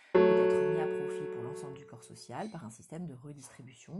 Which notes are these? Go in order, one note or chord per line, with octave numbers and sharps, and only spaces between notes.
F#3 A3